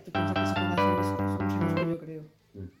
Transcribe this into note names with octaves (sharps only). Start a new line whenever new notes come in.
G2 E5 G5
G2 E5 G5
G2 F5 A5
G2 B4 D5
G2
G2
G2
E3
C5